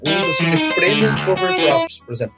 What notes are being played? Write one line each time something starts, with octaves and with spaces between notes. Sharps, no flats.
G3
C5
E3
D#4
C5
D3
C#2
D2
F#4
E3
E4